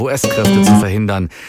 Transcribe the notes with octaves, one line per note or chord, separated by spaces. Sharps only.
C#5
G3
G#2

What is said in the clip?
US-Kräfte zu verhindern.